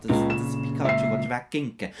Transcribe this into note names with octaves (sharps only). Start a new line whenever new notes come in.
C#2 A#2 C#3
E7
C#2 A#2 E5 C7